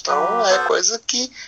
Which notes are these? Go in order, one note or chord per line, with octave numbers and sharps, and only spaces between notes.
F#3 G4 B4
B3 F#4 A4 C5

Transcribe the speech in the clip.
Então é coisa que